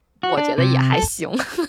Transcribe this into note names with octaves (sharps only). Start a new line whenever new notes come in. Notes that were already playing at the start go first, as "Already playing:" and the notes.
F#4
D4
C3
A4